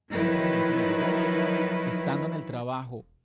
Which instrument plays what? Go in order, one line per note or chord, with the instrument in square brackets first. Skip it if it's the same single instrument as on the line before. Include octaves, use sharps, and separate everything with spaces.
[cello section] D#3 F3 F#3 D#4 E4 B4